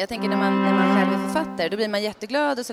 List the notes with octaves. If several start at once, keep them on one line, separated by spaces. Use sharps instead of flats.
G3 C4